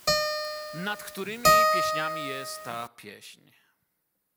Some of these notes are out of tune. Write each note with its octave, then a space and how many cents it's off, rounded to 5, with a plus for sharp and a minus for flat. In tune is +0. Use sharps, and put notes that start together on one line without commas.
D#5 -40
D#5 +5